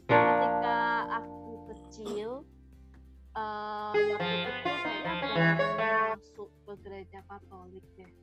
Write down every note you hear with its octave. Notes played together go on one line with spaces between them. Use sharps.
F3 A#3 D4 C#5
G#4
F3
B3
F4
D#4
F3
C#4
E3
C#5
A3